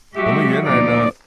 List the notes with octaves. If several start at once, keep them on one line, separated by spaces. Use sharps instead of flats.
F#3 G#3 F#4 G4 E5
D2 A#2 F3 A#3 D#4 D5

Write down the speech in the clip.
我们原来呢，